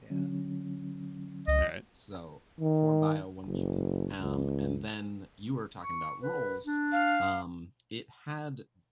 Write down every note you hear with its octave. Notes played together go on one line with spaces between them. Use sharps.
D3 F#3 C#4
C#2 D#5
D#3
F#1
C#2
C#6
B4
D4
F5